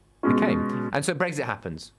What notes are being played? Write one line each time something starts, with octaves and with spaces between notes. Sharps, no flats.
B2 G#3 C#4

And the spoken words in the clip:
became. And so Brexit happens.